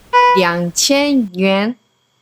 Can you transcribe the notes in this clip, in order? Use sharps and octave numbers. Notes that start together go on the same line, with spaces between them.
B4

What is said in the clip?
两千元。